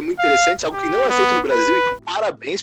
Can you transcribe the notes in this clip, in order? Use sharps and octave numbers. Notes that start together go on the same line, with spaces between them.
F5
G4
B3
B4